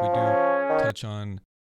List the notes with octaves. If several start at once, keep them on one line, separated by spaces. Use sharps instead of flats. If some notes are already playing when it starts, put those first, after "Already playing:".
Already playing: F3
C#4 G#4 C#5
D#3